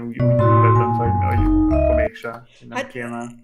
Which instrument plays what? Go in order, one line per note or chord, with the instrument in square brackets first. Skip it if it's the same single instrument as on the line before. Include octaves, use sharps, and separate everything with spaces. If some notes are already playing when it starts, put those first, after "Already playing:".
[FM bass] B2 [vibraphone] D5
[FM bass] A2 [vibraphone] E4 F#4 C6
[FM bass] A#2 [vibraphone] G#5
[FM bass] F#2
[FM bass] F1 [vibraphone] D#4
[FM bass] C#2 [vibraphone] D#5 E5